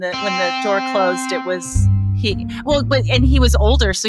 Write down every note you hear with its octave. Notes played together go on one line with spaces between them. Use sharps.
C4
G2
A#3
A1
C#2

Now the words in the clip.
the, when the door closed, it was, he well but and he was older so